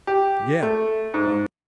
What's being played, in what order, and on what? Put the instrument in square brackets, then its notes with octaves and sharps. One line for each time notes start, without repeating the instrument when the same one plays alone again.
[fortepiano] G4
A3
G#2